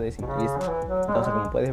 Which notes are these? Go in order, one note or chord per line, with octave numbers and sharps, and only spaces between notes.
B2
C#3
F#3
E3
F#3
G#3
F#3
G#3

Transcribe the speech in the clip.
de 100.000 vistas. Entonces, como puedes